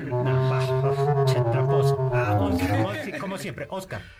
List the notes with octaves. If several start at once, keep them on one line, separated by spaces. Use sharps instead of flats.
B2
C3
C3
C#3
C#3
D3
C#3
C3
B2
A#2
C3
C#3
C#3
C3
B2
G#2
F#2
F2
F#2
G#2
A2